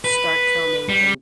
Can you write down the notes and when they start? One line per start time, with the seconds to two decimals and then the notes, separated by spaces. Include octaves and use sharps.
0.05 B4
0.89 G3